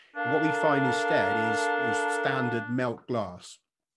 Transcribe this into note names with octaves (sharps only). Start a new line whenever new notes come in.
D4 A4 A#4 F5